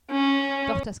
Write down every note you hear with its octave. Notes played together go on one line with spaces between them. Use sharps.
C#4